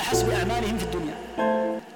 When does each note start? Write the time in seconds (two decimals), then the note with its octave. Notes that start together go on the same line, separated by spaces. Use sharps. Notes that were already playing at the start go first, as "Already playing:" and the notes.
0.12 A#1 F4 F#4 A4
1.38 A3 E4 C5 A5 G#6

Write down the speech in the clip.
حسب أعمالهم في الدنيا.